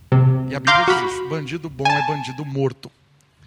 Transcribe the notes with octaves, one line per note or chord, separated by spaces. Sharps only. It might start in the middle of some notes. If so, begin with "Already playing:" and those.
C3
F5 A#5 C6 D6 F6 G6
F#4 B5
G#5 A5